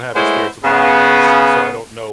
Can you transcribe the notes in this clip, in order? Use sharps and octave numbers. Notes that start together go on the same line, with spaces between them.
G#3 A3 B3 E4 C5 C#5
C#3 B3